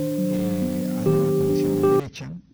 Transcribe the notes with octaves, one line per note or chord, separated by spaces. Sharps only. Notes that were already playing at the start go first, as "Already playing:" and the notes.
Already playing: D#3 D4 C5
F#3
B3
D#3 G4
D4
G4